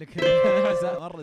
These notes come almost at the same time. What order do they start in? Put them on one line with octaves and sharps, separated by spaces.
E5 C5 D5